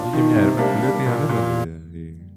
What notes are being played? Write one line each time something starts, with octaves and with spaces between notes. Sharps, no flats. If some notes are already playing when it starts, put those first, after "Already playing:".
Already playing: D4 F4
D#3
C3
G3 A#3 D4
G3
A#2
A#2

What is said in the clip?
βγήκε μια έρευνα που λέει ότι ανέβηκαν. οι- οι-